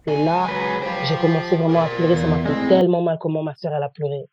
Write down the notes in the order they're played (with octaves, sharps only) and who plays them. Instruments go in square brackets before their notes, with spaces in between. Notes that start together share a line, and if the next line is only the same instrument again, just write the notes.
[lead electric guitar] C#2 G#5
[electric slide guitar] F#3 B4
[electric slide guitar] G4 [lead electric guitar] C5 F5
[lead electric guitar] A#4 D5
[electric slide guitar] E2
[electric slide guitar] A2 G#3 [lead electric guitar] C4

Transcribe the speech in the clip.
C'est là, j'ai commencé vraiment à pleurer. Ça m'a fait tellement mal comment ma sœur elle a pleuré.